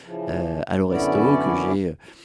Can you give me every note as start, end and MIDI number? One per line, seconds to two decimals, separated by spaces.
0.04 0.59 49
0.04 0.59 52
0.04 0.59 53
0.89 1.72 42
0.89 1.72 50
0.89 1.72 59
0.89 1.72 61
0.89 1.72 64
0.89 1.72 74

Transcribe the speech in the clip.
Allo Resto, que j'ai